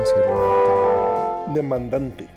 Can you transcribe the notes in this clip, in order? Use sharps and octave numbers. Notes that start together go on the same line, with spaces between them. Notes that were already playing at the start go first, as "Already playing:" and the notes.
Already playing: A4 C5
A2 G3 B3 G4 B4
F4 A4